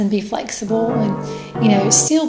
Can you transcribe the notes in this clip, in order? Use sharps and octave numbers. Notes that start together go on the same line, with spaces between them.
E3 B3
D3 G3 D#4 A#4 C#5
A4
C#3 E3 A#3 D#4 F#4
C#3 E3 A#3 D4 F#4